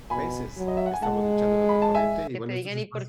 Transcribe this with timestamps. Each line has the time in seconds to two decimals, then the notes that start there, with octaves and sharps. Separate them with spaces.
0.10 B2 G#5 B5
0.57 F#3
0.68 D#5
0.77 E5
0.86 F#5
0.94 G#5
1.02 G#3 F#5 A5
1.69 B5
1.82 A5
1.95 E5 G#5